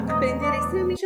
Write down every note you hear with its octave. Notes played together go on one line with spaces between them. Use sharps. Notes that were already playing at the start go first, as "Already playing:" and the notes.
Already playing: E2 B2 F#3 A3 C4
D#4 D#5
D4 D5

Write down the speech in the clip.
aprender é extremamente